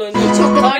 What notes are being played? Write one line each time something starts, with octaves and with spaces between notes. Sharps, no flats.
A#2 G#3 B3 B5
B5
C#6
C#6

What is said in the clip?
önce Hiç okumuşum. o kadar